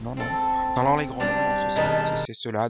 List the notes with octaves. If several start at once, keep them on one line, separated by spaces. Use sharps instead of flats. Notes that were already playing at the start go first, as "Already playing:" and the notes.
C4 A4
G3 D4 C5 D5
B2 D#3 D#4 G#4 B4 A5